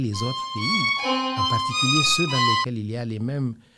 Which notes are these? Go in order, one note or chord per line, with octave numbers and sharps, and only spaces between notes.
C6
C#6
C4 G#5
C6
D#6
B5 C6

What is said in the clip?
les autres pays, en particulier ceux dans lesquels il y a les mêmes